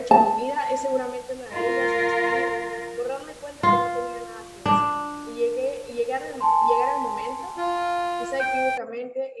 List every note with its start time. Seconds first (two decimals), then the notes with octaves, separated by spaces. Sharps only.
0.11 A5
1.51 F4 A#4
3.63 F4
4.66 D4
6.41 G#5 A5 C6
7.57 F4
8.40 G5 G6